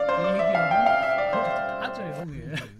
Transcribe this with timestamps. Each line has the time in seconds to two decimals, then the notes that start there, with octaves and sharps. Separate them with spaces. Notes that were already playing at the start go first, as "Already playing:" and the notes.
Already playing: D5 F5
0.09 C5
0.24 D5
0.39 E5
0.55 F5
0.71 G5
0.86 F5
1.03 E5
1.18 D5
1.33 C5